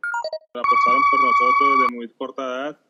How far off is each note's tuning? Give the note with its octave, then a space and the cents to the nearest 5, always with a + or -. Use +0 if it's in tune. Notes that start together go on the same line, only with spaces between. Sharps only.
C#6 +40